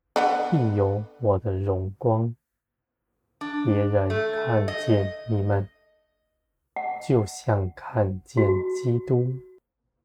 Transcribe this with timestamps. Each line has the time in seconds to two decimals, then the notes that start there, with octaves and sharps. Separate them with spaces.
0.16 D3 B3 F#5
3.41 D4
4.10 A3
4.68 D#5
6.76 F#5
8.37 F#4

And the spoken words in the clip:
必有我的荣光。别人看见你们，就像看见基督。